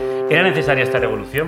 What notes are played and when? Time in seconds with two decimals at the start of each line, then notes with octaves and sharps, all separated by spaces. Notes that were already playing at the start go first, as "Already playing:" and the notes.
Already playing: C3
0.34 C3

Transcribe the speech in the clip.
¿Era necesaria esta revolución?